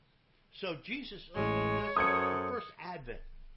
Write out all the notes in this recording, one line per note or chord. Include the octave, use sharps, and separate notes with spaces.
A1 A2 G#3 C#5
F#2 A4 C5 D#6 G#6 C#7